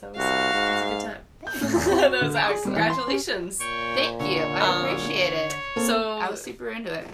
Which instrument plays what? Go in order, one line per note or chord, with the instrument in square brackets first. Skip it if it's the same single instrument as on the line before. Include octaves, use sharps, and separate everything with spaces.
[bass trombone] C2 [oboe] F#4 [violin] F5
[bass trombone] G#2
[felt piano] G6
A2
E2
C4
F#4
D3
D7
G#4
G3
E3
C6
C#4
[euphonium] A#2 [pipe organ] C#5 G5 C#6
[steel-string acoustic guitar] D3 [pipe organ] C#5
[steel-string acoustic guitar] A#3 C4 A4